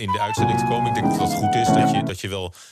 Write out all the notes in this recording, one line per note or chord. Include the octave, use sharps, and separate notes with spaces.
B5
A#5
A5
C2 A#2 F#3 G#5
C#3 E3 G#3 B3 D#4 G5
F#5
F5
F#5
C3 E3 A3 C#4
G5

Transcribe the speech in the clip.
in de uitzending te komen. Ik denk dat dat goed is, dat, je, dat je wel